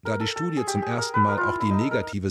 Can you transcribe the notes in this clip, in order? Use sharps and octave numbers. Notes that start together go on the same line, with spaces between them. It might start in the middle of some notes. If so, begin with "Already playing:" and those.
A#4
A4
A4
G#4
G4
G#4
A#4
B4
A#4
F4
E4
E4
D#4
A4
A#4